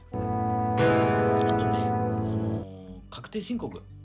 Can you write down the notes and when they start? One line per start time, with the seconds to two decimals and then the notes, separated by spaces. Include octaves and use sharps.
0.13 F#2 A2 B3
0.78 C3 E3 G#3